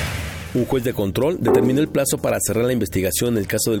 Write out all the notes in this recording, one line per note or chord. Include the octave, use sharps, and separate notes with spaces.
G#3 C4 D#4 F#4 G4 A4